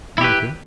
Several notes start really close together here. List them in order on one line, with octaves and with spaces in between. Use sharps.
E4 G4 B4